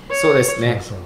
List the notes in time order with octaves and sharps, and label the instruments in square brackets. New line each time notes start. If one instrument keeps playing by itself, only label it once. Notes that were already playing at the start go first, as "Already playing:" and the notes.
[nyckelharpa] C#5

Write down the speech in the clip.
そうですね